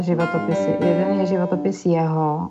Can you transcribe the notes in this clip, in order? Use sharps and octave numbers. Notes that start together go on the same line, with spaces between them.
A#2
F4
G#2
G3
G2
G2 G3
F2
G2
D3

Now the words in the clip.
životopisy. Jeden je životopis jeho,